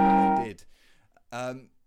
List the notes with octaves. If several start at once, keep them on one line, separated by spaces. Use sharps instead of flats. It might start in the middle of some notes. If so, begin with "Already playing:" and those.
Already playing: G3 C#4 E4 A#4 G5